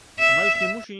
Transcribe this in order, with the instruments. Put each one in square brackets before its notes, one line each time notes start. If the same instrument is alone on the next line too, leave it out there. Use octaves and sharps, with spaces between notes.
[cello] E5